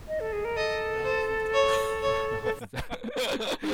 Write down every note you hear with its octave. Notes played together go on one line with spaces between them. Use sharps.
D#5
A4
G#4
A#4
A4 D#5
C5
C#5
C#5
A4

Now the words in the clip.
人很复杂，人 好复杂，